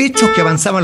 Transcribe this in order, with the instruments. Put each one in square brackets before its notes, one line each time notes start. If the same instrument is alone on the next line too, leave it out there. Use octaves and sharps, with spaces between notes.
[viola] A4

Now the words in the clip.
hecho es que avanzaban